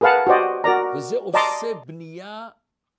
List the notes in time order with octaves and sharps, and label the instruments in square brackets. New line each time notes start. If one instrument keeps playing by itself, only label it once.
[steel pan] G#4 A#4 B4 F5 F#5 A5
F#4 G4 C5 D5 D#5
F#4 A#4 D5 A#5
D5 D#5 A5 A#5 C6 D6